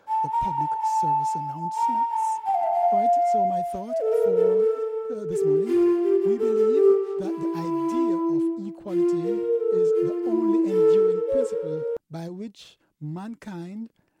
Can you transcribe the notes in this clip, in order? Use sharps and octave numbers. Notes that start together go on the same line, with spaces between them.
A5
A#5
A5
A5
A#5
A5
G5
F5
E5
F5
E5
A4
A#4
A4
A4
A4
G4
F4
G4
G4
A4
A4
G4
E4
F4
A#4
A#4
A4
F4
F4
E4
A4
A#4
C#5
A4
A#4